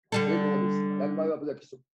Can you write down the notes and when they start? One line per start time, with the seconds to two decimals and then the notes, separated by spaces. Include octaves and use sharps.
0.12 D3 G3 A4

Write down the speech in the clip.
Et contre un dessus. Elle m'a posé la question.